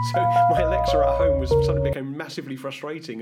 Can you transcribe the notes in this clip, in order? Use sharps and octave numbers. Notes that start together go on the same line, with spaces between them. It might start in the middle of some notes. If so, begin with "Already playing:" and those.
Already playing: A#2 B5
F5
A#2
F5
A#1 D#5
A#1 C#5
D#2 C#5
C#3 A#4